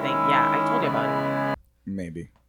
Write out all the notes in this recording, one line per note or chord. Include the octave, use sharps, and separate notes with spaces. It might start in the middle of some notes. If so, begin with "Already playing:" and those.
Already playing: D#3 G#3 C#4 E4
C#3 E3 G#3 B3 E4 B5